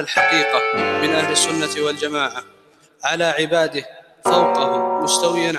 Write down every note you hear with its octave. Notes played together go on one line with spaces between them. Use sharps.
A4 C#5 F#5 G5
G2 F4
G4
B2 F#3 G3 A#3